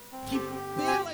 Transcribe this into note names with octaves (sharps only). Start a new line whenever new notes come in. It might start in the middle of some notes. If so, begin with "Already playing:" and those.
C4
G4
G4
C4
G#5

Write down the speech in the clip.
que pela